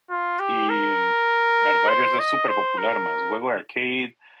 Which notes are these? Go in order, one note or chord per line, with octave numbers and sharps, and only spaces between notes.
F4
G4
A#4
C5
D#5
C5
A#4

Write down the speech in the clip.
Y mm, Aerofighters es súper popular, más juego de arcade,